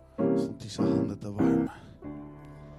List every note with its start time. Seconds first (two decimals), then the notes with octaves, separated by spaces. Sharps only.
0.18 C3 E3 G3 A#3 C#4
0.78 C3 E3 G3 A#3 C#4
1.39 C2 C3 E3 A#3